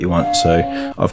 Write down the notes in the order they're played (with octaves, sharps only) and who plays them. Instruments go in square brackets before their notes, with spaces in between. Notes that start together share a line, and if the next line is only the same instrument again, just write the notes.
[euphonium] D4 [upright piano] F5
[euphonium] C#4